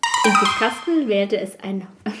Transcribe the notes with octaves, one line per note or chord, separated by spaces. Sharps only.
A#5
B5
G5
D#6
C6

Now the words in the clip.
In Blieskastel wählte es ein,